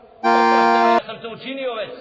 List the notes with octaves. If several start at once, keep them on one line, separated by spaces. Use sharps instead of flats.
A#3 F4 G5